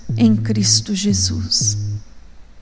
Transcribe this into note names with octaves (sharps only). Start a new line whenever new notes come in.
A2
F#2
G#2